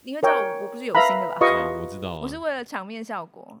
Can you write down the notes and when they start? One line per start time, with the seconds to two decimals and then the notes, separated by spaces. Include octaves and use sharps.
0.23 A#4 C#5 G5
0.95 B4 E5 F5 A#5 B5
1.41 F4 G4 B4 D#5 F5 C#6